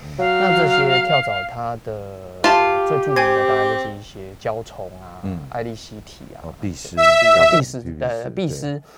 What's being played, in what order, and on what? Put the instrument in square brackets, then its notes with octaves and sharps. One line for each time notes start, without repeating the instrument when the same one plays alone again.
[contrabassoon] F#3 [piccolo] F5
[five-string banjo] F4 [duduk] G4 [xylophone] E5 A5
[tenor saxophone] C4 [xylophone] G5 G#5 G#6
[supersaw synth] E5